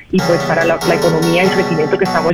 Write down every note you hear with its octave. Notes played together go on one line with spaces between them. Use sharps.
C#2 C#3 E3 G3 A#3
B3
B3
E2 D3 G3 F#4 A#4
F#4 A#4
F#4 A#4
C#2 B2 G3
B2 F#3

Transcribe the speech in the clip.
y pues para la, economía y el crecimiento que estamos